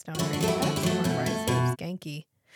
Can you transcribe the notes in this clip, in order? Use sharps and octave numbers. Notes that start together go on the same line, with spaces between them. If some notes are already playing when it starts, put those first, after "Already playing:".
F#4
D3 C#4 E4
D4 F#4
F#3 A3 A4
E4 G4
D3 C#4 E4
E4 G4
F#3 A3
B2 A3 C#4
A3
B2